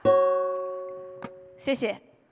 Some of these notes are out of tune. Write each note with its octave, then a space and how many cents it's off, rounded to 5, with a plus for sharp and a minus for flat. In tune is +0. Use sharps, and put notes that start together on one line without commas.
F#4 +15 C#5 -20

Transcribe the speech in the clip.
谢谢。